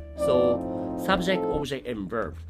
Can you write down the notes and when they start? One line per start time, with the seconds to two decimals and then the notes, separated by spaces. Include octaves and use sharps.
0.16 A2 F3 C4 D#4 D5
1.30 A4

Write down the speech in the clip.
So subject, object, and verb.